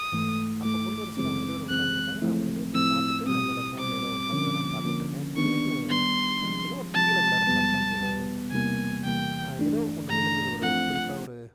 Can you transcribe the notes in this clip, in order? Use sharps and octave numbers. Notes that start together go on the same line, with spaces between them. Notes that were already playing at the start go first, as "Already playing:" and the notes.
Already playing: D#6
G#2 E3 A3
G#2 E3 A3 D6
F#2 C#3 E3 G#3 C4 D6
F#2 C#3 E3 G#3 C4 F#6
A2 F3 A3 C4 E4
A2 F3 A3 C4 E4 E6
B2 G3 C4 D#6
B2 G3 C4 D6
D3 F3 A#3 C#4
D3 F3 A#3 C#4
D#3 G3 B3 D4 C#6
D#3 G3 B3 D4 C6
C3 F3 G#3
C3 F3 G#3 A5
E2 B2 G3 B3
E2 B2 G3 B3
E2 C3 E3 G3 A#3 G#5
E2 C3 E3 G3 A#3 G5
G2 E3 A3 D4
G2 E3 A3 D4 A#5
F3 A3 C4 F4 F#5